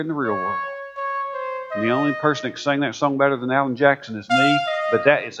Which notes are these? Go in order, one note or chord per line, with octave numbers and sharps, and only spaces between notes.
C#5
C#5
C5
D#5
F5
D#5